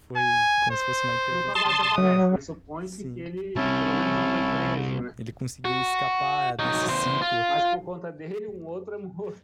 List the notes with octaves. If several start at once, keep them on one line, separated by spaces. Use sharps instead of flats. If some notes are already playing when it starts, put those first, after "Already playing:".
G#5
C5
A5 C6 D#6
F#3
C2 C3 C#4 E4 A5
F#4
F#3 D#4
E2 C5
F4